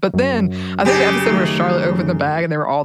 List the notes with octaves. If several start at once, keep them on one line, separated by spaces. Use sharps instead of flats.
F#2
C#3 G4
D#3 A3 A#5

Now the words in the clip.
But then I think the episode where Charlotte opened the bag and there were all